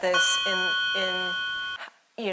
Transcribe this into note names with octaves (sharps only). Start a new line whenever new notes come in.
C#6 F#6 G7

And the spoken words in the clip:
this in, in, you